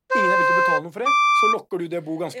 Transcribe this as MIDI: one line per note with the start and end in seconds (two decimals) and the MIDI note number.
0.11 0.77 72
1.06 1.52 86